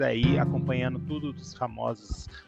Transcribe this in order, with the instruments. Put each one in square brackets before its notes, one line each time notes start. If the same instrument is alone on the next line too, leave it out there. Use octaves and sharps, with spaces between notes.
[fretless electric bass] F#2 C#3 E3 F3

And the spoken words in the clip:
aí, acompanhando tudo dos famosos